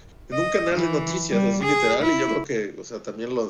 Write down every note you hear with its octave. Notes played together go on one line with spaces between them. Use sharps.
D#5
E3
G3
G#4
E4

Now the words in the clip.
en un canal de noticias, así literal, y yo creo que, o sea, también lo